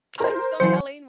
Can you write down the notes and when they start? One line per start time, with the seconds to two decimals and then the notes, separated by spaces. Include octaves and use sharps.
0.20 A#4 C5
0.60 E3 F#3 B4 C5 C#7